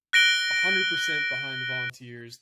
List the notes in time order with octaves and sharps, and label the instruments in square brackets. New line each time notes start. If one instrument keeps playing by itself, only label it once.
[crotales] F#6 A#6 D7 G7